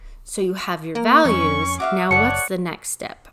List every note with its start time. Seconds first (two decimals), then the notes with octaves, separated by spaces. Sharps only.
0.95 A#3 A#4
1.25 F2 C#4 C#6
1.80 F#4 E5 F5 D6
2.11 F#1 A4 C#5 D5 F#5 C#7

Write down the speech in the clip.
So you have your values. Now, what's the next step?